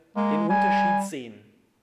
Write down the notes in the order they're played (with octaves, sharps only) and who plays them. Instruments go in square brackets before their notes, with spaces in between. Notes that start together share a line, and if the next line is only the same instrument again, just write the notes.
[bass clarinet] G#3 [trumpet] A#3
[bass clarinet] G3 [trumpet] G#5